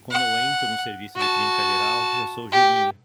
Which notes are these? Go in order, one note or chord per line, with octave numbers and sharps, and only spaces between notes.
F#5
F#4 A5
G4